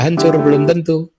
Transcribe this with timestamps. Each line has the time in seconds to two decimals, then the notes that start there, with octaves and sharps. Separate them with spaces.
0.17 D3 E4 G4
0.39 A3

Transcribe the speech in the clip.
hancur belum tentu